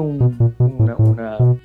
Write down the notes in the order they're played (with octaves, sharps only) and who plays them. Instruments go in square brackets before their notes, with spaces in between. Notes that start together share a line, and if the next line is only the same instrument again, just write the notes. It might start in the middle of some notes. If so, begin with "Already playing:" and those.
[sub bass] B2
A#2
B2
A2
A2
B2